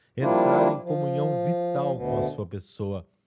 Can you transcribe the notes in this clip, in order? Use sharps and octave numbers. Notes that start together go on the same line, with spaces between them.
F3 G3 A#3 D4 E4 F4
F3
D2 B2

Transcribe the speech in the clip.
entrar em comunhão vital com a sua pessoa,